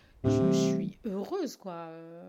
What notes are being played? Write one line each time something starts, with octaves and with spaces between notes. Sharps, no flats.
D1 A2 C3 D4
E3 G3 A3